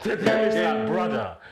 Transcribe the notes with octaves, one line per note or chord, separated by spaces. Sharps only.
A3